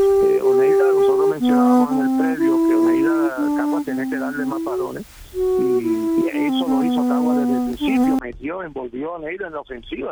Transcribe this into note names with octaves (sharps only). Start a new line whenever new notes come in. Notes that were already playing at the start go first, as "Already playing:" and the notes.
Already playing: G4
G4
B3
C4
E4
D4
C4
C4
E4
F#4
F#4
E4
D4
C4
C4
B3
D4
C4
B3
C4